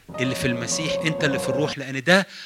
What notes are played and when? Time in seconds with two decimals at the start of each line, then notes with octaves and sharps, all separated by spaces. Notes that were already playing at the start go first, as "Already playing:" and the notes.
0.09 F1
0.14 D#5
0.24 C#3 C#5
0.40 F3
0.56 F2
0.71 F1 C#5
0.81 C5
0.87 F1 C#5
1.03 F3
1.19 C2 C5
1.31 C2 C#5
1.44 C5
1.51 A#2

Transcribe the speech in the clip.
اللي في المسيح انت اللي في الروح لأن ده